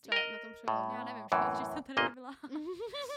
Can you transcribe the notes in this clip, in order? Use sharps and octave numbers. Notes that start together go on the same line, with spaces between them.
A#4 D#5
A2
F#2 A2 E3
G1 A#2 A#3 D#5